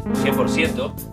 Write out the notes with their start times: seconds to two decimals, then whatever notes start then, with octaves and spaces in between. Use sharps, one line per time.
0.06 G#3
0.10 A#3
0.14 C4
0.18 C3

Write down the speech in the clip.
100%,